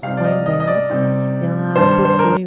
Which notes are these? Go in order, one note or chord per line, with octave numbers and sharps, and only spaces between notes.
C3 G3 C4 D#4 F5
D5
D#5
D#5
D#5
D5
C3 G3 C4 D#4
G2 D#3 G3 D4 C5
C5
A#4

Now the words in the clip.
sonho dela. Ela postou em